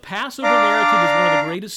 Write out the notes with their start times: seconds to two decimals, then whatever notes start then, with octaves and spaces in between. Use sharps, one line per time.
0.43 D4 D5 F5 A#5 D6